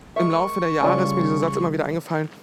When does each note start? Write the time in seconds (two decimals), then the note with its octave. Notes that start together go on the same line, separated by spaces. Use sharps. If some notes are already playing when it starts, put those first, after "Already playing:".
0.16 G#3 A#4 E5 C#6
0.80 C#3 G3 A3 C#4 F4 D5 G#5